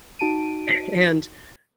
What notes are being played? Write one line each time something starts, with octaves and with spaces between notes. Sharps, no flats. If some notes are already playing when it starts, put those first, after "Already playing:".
D#4 F#4 A5 D7 D#7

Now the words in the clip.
And